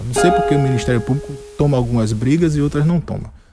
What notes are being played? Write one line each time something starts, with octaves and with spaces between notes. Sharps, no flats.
G#4 F5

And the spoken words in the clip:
Não sei porque o Ministério Público toma algumas brigas e outras não toma.